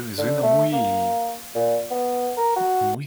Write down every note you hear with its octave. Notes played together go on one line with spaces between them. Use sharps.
D3
A3
A#3
A#2
B3
A#4
F#4